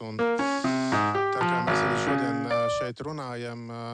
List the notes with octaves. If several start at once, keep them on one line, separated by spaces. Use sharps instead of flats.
A#3
C#4
C3
G#2
G4
F3
G#1
C#3
D5